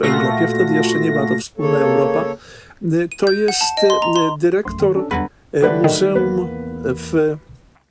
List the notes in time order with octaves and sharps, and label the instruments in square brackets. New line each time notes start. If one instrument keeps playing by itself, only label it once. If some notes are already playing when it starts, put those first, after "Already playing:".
[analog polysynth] A#2 A3 F4 F#4 A#6
[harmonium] C#3 A#3 A4 C#5
[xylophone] D#7
G6
F#5
A5
D#5
C6
A#5
C6
[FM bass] A#1 [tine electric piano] F#2 A3 C6
[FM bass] D#3
[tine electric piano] C#4 D4 A4
[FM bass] E2 [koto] D3 F#3 B4 [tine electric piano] G3 B3
[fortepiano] D3 B4 [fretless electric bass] F#3 G3 A3
[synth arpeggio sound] D#3
[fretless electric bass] E2 A#3 B3 [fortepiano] B4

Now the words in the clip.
Europie, wtedy jeszcze nie była to wspólna Europa, e, to jest dyrektor muzeum w